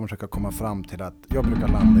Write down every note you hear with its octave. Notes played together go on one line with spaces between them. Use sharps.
D4
C#4
A#3
D4
C#4
A3